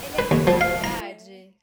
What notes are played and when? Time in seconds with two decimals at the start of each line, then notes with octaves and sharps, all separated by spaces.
0.19 B4
0.31 D#2
0.47 F3
0.61 F5
0.84 A#5